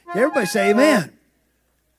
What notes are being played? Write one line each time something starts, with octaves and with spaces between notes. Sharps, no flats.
F4
G#5
F5
G#3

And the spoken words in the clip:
Everybody say amen.